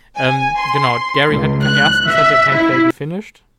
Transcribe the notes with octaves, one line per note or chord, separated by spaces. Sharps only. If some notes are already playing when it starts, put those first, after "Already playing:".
G#5
C6
C#2
F#6
E5
E4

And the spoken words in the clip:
Ähm, genau, Gary ja. hat erstens hat er kein Play gefinisht.